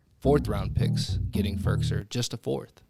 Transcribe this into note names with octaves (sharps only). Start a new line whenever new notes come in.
C2 F3 B3 C#4
A1 D2
A#2 D#3 G3
A#1 F#2
F2 G3 A3
E2 A#2 D#3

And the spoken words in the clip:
fourth round picks getting Firkser, just a fourth.